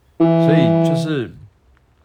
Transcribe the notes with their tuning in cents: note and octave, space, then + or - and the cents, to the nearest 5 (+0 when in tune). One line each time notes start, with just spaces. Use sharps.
E3 +5